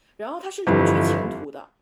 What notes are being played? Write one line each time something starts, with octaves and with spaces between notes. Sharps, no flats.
G1 F2 E3 G3